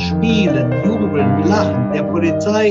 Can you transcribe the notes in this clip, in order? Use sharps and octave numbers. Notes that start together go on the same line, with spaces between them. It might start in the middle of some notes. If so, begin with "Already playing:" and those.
Already playing: F2
D#3
D#3
D#3 D5
D#3
C5
G2
D#3
G2 F5
D#3
G2 D#5
G2
D#3 D5
G2
D#3 D#5